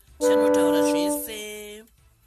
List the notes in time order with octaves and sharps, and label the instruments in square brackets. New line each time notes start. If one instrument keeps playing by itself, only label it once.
[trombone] D4 [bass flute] B4